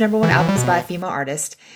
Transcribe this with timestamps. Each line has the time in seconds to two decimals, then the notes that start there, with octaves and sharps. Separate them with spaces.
0.23 E3
0.31 C3
0.40 E3
0.49 G3
0.57 B2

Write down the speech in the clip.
number 1 albums by a female artist.